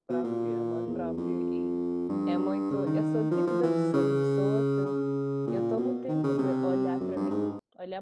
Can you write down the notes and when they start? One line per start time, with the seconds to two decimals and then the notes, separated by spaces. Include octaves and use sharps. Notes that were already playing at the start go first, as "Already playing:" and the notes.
0.09 B2
0.24 A#2
0.86 E2
1.17 F2
2.09 G2
2.71 C#3
2.86 D#3
3.31 F3
3.47 F3
3.63 E3
3.93 C#3
4.85 C#3
5.47 A#2
5.77 B2
6.08 D#3
6.23 C#3
6.38 C3
7.00 F#2
7.16 G2
7.30 G#2